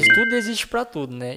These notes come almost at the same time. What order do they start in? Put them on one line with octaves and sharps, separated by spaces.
C7 F#7 G6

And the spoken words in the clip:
Estudo existe para tudo, né?